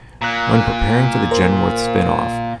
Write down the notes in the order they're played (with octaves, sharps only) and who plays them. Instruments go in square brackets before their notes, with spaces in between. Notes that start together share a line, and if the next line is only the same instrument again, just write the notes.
[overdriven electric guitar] A#2 [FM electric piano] A#5 F#6
[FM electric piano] A#4 C5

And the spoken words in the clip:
When preparing for the Genworth spinoff,